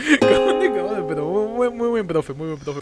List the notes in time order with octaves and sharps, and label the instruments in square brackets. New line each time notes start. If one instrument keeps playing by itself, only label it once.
[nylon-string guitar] C4 G#4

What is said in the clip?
cagón de cagones, pero muy, muy, buen profe, muy buen profe.